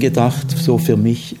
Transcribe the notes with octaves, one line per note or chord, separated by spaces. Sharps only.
E3
D3
C3
C3
E3